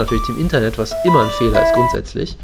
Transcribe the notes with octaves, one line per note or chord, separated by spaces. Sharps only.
D6
E5
B5
D5
E4
B5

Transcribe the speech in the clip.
natürlich dem Internet, was immer ein Fehler ist grundsätzlich.